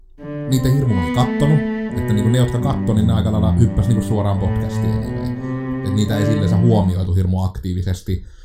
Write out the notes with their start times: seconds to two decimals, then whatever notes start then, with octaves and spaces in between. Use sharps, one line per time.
0.20 D3
0.54 C4
0.89 B3
1.24 A3
1.93 B2
2.63 G2
2.97 F2
3.32 F2
3.67 G2
4.37 A2
4.71 A2
5.06 B2
5.41 C3
6.09 D3
6.44 F3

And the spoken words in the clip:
niitä hirmu moni kattonut, että niin kuin ne, jotka katsoi, niin ne aika lailla hyppäsi niin kuin suoraan podcastiin anyway. Että niitä ei silleen huomioitu hirmu aktiivisesti.